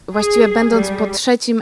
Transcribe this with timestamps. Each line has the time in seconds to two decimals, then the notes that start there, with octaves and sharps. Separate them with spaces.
0.15 G#4
0.73 G3